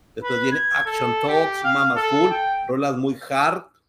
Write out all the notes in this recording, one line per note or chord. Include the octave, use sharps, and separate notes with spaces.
B4
G#6
A4
G4
F5
A4
G5